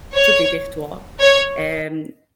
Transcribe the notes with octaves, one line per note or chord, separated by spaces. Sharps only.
C#5
C#5